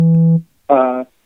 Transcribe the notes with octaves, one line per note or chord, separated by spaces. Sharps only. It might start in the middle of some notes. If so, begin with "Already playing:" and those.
Already playing: E3